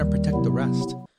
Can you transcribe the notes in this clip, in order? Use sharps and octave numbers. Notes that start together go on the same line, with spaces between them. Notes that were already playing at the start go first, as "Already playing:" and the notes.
Already playing: D#2 D#3 G3
C3 F#3 B3 E4